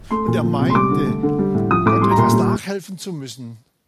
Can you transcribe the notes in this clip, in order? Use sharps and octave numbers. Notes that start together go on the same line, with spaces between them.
A3 C6
A#2
F3
C3
C6
G3 D6
D3
A3
D3
G3
A2
F3 D#6
A2 D6
G3 C6
A#5
A#2 C6
G3